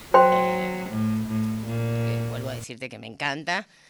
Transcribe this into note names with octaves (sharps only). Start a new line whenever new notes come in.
F#3 C5 G5 C6
A2
A2
A#2